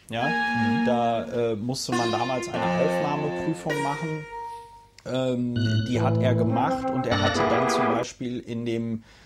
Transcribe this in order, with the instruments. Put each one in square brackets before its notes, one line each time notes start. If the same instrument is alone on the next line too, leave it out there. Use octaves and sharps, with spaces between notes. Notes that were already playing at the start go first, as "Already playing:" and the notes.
[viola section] A#3 [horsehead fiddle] G#5 A#5
[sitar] F4
F2
A#4
[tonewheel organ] A2 F#6
A2 E3
C4
G2 A#3 A4 D5 F#6 A#6
A#3 B3 E4 G4 G#4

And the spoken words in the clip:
Ja, mhm. da äh, musste man damals eine Aufnahmeprüfung machen. Ähm, die hat er gemacht und er hatte dann zum Beispiel in dem